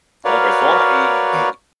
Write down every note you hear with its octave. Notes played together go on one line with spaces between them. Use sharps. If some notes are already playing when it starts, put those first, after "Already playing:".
F#4 A#4 B4 C#5 D5 F5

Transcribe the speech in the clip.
como persona y,